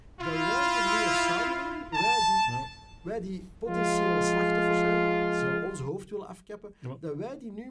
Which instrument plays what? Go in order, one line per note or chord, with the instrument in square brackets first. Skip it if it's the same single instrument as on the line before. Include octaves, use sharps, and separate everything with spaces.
[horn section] E4 F4
A5
[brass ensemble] F3 G#3 F4